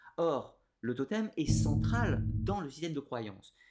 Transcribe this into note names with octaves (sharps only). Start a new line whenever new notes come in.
D1 G1 A2 D#3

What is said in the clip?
Or, le totem est central dans le système de croyance.